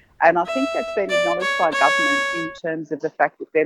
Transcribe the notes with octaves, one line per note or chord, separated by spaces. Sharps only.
E5
D5
C#5
C#5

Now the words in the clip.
And I think that's been acknowledged by government in terms of the fact that they're